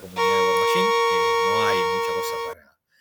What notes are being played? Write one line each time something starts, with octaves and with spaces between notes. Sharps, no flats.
A#4 C#6